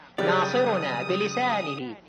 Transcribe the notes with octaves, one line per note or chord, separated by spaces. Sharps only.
C#3 F#3 G3 G4 G#4 D5 D#6 F6